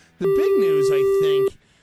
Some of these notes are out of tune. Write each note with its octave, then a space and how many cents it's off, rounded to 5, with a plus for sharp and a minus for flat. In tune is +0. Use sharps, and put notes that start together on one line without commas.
G4 +0